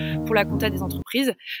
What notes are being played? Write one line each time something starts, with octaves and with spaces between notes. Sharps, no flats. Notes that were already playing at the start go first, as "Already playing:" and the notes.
Already playing: D#2 D#3 D#4
D#2 D#3
F2 C#3